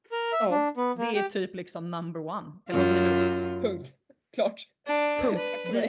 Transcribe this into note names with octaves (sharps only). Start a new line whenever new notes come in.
A#4
E5
D4
B3
A#3
G4
F#2 F4
D4
B4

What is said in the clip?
ja, Det är typ liksom number one. Eller vad säger du? punkt. Klart. Punkt. The mig.